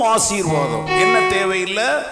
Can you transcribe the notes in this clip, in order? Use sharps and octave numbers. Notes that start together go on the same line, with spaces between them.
D#3
F#4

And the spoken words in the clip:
ஆசீர்வாதம். என்ன தேவையில்லை?